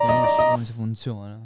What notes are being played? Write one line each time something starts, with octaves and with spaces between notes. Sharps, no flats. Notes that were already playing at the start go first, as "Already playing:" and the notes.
Already playing: D5 A#5
D#5
D5
D#5